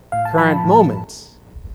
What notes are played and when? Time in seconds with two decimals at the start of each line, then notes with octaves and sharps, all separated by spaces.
0.12 A2 F5
0.25 A5
0.38 F3 B5
0.50 A5
0.64 A2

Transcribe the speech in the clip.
current moments.